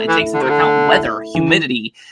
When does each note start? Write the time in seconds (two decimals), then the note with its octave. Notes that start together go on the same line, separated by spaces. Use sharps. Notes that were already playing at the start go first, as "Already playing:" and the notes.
Already playing: A3
0.09 E3
0.21 E4
0.34 D3
0.42 C3
0.50 D3
0.59 A3
0.97 E4
1.35 E3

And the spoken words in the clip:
It takes into account weather, humidity.